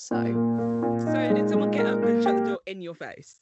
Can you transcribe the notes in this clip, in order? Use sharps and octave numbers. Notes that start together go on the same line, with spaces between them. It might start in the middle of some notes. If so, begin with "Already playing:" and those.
A#2
A#3
A#3
A#2
D#4
G#3
G#3
A#4
A#3
G4